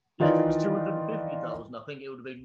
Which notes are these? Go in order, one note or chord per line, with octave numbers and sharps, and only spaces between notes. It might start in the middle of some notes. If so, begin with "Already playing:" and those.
D#3 E3 D#4 F4 B4 D5